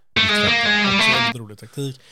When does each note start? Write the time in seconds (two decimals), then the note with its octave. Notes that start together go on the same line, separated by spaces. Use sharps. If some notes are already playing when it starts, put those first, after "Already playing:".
0.17 A3
0.29 G#3
0.48 A#3
0.66 G#3
0.84 G3
0.99 A3
1.12 A#3